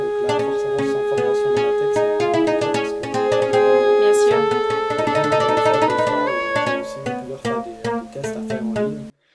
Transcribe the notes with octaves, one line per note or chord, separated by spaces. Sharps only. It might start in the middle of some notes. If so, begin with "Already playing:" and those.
Already playing: G#4
D4
C#4
C#4
B3
C#4
D#4
F4
E4
D#4
D4
C#4
C#4
C4 G#4
D4
C#4
C4 G#4
A#3 A4
B3
C#4
D4
D#4
D4
D#4 A4
D4
D#4
D4
D#4
D4
D#4
D4
D#4
D4 B4
D#4
D4
C#5
D4
C#4
B3
A#3
A#3
A3
A3
G#3